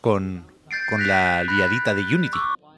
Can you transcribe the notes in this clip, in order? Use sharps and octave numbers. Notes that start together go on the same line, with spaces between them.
G6 A6 C7 D7
F#6 A#6 B6 F7
B5 F#6 A#6
C#6 D6 E6